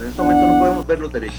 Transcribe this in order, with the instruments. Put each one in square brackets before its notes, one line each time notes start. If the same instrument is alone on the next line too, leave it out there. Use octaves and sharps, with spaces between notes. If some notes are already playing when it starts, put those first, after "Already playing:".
[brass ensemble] E2 D4 F#5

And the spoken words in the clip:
En este momento no podemos ver los derechos.